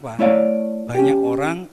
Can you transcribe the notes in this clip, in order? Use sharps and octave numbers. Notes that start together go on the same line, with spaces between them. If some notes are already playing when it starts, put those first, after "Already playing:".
A3 E4 C#5 D5 F5
C#4 G4